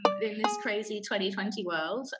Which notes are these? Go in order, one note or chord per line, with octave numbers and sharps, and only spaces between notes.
D5
G#4